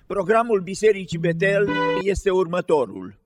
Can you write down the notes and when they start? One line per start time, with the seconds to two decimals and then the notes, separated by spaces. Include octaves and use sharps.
1.12 E3
1.68 D4 G4 B4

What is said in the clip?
Programul Bisericii Betel este următorul.